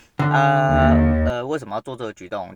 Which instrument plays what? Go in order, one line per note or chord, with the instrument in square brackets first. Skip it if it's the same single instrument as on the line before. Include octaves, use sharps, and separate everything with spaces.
[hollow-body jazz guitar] D3
[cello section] D#2